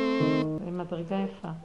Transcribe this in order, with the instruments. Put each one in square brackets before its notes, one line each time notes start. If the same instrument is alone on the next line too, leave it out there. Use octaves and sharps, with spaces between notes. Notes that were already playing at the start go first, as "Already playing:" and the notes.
Already playing: [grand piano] A3 [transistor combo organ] C4
[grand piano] D#3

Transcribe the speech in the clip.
זה מדרגה יפה.